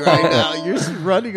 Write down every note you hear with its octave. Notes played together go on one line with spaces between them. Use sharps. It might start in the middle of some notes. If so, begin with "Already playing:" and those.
D4 E4 F#4 C5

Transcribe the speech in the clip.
right now? You're just running